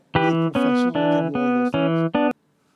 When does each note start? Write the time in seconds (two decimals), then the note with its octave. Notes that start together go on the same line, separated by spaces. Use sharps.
0.15 E3 G4 B4
0.55 B3 C#4
0.95 E3 D4
1.35 B3
1.74 E3 C#4
2.15 B3 D4